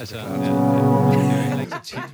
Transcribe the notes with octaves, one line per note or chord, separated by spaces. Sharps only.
A#2 C#3 F#3 B3